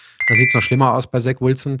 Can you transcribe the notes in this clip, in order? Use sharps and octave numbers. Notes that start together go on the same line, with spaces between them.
C7
B6
D7